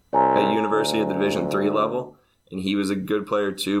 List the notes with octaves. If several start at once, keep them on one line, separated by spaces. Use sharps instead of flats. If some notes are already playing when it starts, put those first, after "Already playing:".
C2 C#5 G#5 A#5
D2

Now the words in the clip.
at university at the Division three level, and he was a good player too.